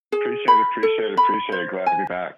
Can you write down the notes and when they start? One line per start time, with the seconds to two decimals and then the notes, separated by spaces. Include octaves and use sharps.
0.12 G#4
0.48 B5
0.83 A4
1.17 B5
1.52 C5
1.86 G#5